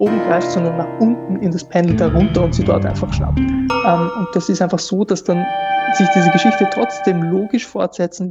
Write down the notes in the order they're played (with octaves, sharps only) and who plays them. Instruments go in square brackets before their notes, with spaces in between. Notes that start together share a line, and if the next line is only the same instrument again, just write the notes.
[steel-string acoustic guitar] C3 E3 A#3 D4 D#4 F4
[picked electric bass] A2
C#2
E3
D#1
G2
F#1
D1
C4
[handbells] B4 A#5 D6 F6
[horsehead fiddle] D5 G5